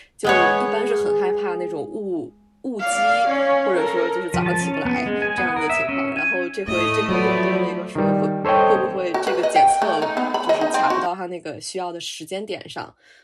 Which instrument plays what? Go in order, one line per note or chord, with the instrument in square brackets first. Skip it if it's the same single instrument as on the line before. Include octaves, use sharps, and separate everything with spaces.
[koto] G#3 B3 C#5 [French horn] G#4
[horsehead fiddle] D5 F5
C#4 C#5
A4 A#4
[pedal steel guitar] F3
A5
C#4
B3
G#3
G#5
B3
A#4
E5
C#4
G#5
[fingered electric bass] A2 [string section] A3 [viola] D#5
[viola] F3 [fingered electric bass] F#3 [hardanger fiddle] B3 D5
[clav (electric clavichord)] D#3 G3
A4 C5 C#5 D#5 G5
[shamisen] F#4
B4
D#5
G5
A3
D#4
B3
B5
D#5
D#4
C4
F#4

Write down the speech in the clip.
就一般是很害怕那种误误机，或者说就是早上起不来这样子的情况，然后这回这回又多了一个说会会不会这个检测就是卡不到他那个需要的时间点上。